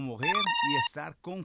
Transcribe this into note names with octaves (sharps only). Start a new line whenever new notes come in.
A5
D6
A#5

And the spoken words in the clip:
morrer e estar com